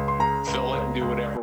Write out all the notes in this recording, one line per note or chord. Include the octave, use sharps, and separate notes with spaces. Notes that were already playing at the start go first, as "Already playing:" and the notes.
Already playing: C#2
C6
C#3 A#5
C#2
C#2
C#2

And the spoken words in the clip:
Fill it and do whatever